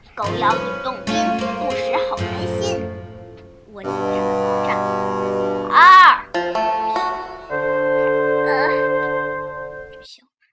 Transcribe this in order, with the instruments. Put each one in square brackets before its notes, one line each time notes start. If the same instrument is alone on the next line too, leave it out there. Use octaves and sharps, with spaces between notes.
[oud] C3 D#3 F3
C#4 B4
A3 C#4 F4
A#3 C5
C4 G#4
F#2 A2 F3
[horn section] G2 B2
[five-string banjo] F3
A3
F#4
[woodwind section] D3 C5